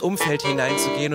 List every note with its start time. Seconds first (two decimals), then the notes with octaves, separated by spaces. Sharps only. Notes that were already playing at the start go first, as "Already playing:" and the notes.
0.15 A#4
0.20 E3 A4
0.32 A#4
0.44 G3 C#5
0.56 A#4
0.68 G3 D4
0.77 E4
0.84 D4